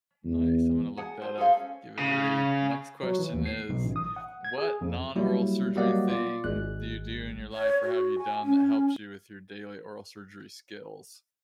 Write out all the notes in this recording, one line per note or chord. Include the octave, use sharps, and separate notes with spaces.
E2
G#4 F#5 A5
C5
G#4 A4 C5 F5
C#4
C#3
F#3
E3
D#2
C7
B1
A1
D#6
F#5
G#6
G#4
F2
F#3 G3 A#3 E4
F#3 G3 A#3 D5 D#5 F#5
F4 D5
G#1 G#3 F#6
C#5
F#4
G#5
C#4